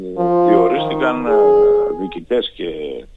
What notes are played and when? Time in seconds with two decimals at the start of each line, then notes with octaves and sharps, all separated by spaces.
0.17 F3
0.77 D#3
1.28 G#4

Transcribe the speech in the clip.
διορίστηκαν ε, διοικητές και